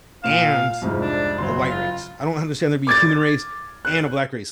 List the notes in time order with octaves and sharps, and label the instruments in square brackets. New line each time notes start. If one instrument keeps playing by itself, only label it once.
[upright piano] A#2 E7 [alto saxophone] F5
[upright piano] C2 F2 G#2
[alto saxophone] D4
[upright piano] F#1 C6 [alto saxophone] F#3
[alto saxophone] F4
[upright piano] D6 G#6 A6
F#6